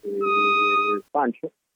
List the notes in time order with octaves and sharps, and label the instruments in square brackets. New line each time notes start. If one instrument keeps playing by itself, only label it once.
[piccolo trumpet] D#6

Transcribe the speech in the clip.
eh, Pancho,